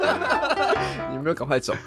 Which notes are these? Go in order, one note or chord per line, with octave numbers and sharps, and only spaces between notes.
F#2
A5
G4
C#2
E4